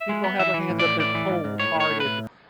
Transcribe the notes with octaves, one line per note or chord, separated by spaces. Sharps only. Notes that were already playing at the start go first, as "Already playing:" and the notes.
Already playing: E5
G#3
B3
E3 E5
E3
A2
A2 D5
E3 D5
E3
G#2
G#2
A2 C#5
A2
C#5
A2
A2 B4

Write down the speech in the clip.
people don't have their hands up. They're cold-hearted